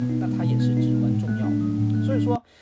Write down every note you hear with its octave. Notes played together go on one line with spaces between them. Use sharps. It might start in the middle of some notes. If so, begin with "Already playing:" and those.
Already playing: B2 B3
D#4
G#3
B2
B3
D#4
G#3
A2
A3
D4
F#3
A2
A3
D4